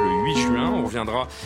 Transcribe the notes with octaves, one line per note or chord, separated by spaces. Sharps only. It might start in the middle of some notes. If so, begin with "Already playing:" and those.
Already playing: G#4 A#5
B3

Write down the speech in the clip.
le 8 juin. On reviendra